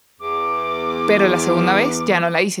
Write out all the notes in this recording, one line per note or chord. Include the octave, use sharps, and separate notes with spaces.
E2 D6